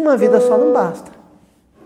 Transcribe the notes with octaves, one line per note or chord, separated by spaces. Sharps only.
B3